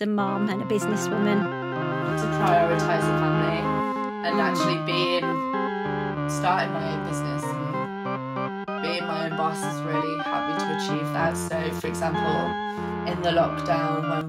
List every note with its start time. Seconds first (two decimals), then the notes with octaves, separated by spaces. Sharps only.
0.19 C3
0.28 D#4
0.35 F4
0.51 C3
0.81 F3 F4
0.92 G4
1.02 F4
1.12 C3 G4
1.22 F4
1.32 G4
1.42 C3 F4
1.52 G4
1.62 F4
1.72 D#3 G4
1.82 F4
1.92 G4
2.02 F4
2.08 D#2 G4
2.21 F4
2.32 G4
2.39 G#3 F4
2.52 G4
2.62 F4
2.71 D#3 G4
2.82 F4
2.92 G4
3.02 D#2 F4
3.34 G#3
3.64 C4
3.96 G#3
4.28 C4
4.60 D#3 D#4
4.91 C4
5.22 C4 G4
5.53 G3 G#4
5.85 D2
6.17 D3
6.48 G3
6.79 D2
7.10 D3
7.42 C3 A#4
7.73 G3 C5
8.05 C3 D5
8.36 G3 D5
8.68 G3 D#5
8.78 F5
8.87 D#5
8.99 G3 F5
9.10 D#5
9.20 F5
9.31 G3 F5
9.62 D3 G#5
9.94 D4 A#5
10.19 G5
10.25 D4 G#5
10.57 G3
10.89 D3
11.20 F2
11.52 F2
11.83 F2
12.14 G#3 G#5
12.46 G#3
12.77 F2
13.08 D#2
13.40 D4
13.71 D3
14.03 D4 F5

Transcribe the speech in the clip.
a mom and a businesswoman? To prioritize the family and Mm. actually being starting my own business and being my own boss has really helped me to achieve that. So, for example, in the lockdown when